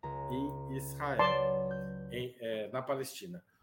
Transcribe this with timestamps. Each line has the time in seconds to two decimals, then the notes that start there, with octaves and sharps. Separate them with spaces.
0.03 C#2 A#5
1.19 F#3 B4 C#5 D5 A5 C6
1.71 G6